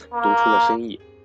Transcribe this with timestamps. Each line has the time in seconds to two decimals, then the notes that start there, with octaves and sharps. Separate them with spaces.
0.14 A#3